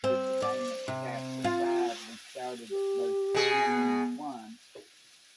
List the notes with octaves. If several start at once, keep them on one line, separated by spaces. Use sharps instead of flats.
C4
D5
C3
F4
G4
B2 G#4
B3